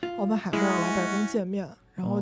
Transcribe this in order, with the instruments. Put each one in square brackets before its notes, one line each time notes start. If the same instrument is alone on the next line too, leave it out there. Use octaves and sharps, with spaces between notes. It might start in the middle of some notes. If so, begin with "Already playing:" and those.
[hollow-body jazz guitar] F4
[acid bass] G#3 [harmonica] C#4 F#4 [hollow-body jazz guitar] E4